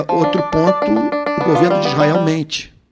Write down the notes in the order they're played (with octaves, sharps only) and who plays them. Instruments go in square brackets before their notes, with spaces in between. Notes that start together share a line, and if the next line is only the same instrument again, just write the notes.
[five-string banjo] F3
D4
D5
D4
D5
D4
D4
D4
D4
B3
F4
G3
B3
G3
G3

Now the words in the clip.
outro ponto, o governo de Israel mente.